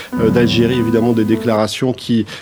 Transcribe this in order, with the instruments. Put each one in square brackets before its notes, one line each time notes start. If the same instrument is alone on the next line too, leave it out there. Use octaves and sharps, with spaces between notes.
[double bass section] E2 D3 F#3 A3 C#4 [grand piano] B3
[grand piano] B3
A3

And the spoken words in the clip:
d'Algérie. Évidemment, des déclarations qui